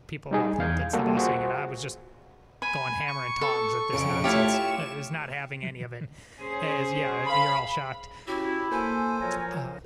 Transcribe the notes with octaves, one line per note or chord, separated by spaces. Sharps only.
G3 D#4 G#4
E2 F5 G6 G#6
G3 A#3 F#4 A4
F4 F#4 G#4 C5
G#5 B5
C#6
A4
F2 C#3 D7
A3 E4 F4 G4 C#5
E7
C#4 G#4 C5
F5 B5
C#4 E4 F#4 G4
A#3 A4 C5 G#5
F3 F#3 A#4 C#5 A#5